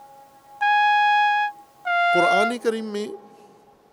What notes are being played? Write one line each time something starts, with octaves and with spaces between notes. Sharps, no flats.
G#5
F5